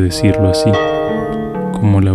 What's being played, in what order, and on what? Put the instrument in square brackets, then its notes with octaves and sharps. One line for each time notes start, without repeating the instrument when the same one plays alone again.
[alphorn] D#3
[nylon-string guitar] D3 A5 [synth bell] G#4 F5 D#6
[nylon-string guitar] D3 E3 A3
[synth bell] F#3